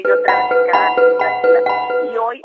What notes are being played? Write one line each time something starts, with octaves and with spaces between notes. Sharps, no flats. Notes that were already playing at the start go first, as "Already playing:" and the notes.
B4
F#5 B5
B4
F#5 B5
B4
F#5 B5
B4
F#5 B5
B4